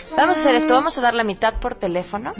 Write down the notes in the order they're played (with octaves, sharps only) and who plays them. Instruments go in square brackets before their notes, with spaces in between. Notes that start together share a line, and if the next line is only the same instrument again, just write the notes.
[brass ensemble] D#4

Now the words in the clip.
Vamos a hacer esto. Vamos a dar la mitad por teléfono.